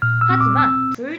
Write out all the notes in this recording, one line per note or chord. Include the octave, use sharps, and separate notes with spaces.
A#2 F6
E6
C4
D6
C4 E6